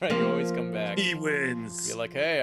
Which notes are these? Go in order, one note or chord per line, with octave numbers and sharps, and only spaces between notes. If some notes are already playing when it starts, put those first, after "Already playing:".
F3 A#3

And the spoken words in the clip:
right. You always come back. he wins. You're like, hey,